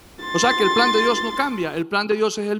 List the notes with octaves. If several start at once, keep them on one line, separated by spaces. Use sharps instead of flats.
C6 A6